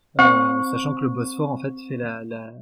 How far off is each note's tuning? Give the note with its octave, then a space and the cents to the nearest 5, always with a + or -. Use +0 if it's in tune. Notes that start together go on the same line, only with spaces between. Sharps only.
C4 +0 F#5 -45 C#6 +0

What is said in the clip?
euh, sachant que le Bosphore en fait fait la,